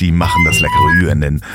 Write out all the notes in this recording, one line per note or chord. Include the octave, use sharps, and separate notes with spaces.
B5
C7
F7
B5
G#6